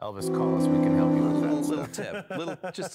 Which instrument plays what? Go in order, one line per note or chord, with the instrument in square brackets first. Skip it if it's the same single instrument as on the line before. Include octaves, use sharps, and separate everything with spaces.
[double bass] E3 C4 [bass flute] F#4
[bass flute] D4